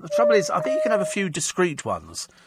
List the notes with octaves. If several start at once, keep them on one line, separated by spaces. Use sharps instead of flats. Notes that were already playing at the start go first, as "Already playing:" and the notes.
D5
D#5